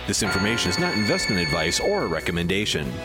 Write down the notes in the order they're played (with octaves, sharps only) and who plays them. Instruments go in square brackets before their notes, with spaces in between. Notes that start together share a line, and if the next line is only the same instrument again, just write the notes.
[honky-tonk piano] F#1 F6 [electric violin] A5 C#7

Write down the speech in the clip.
This information is not investment advice or a recommendation.